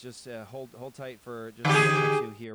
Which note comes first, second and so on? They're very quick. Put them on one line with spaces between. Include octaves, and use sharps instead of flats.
D3 G4 G#4